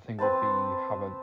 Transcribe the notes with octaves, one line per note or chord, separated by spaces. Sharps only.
C4 B4 C5 A5